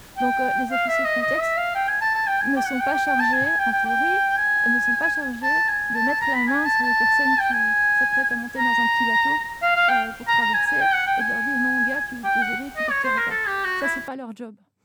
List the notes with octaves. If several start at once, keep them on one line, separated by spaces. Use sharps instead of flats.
G5
F5
E5
D#5
D#5
E5
F5
G5
G#5
A5
A5
G5
G#5
G5
F#5
G5
G5
G5
A5
G#5
G#5
G5
G5
G5
G#5
A5
G#5
A5
A5
A#5
B5
G#5
A5
A5
G5
G#5
A#5
F5
F5
G5
A#5
A#5
G#5
G#5
G5
F#5
G5
G#5
G5
F#5
D#5
C#5
C5
A#4
A4
G4
F#4
E4